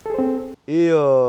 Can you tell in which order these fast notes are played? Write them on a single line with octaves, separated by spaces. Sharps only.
A4 G#4 C5 C4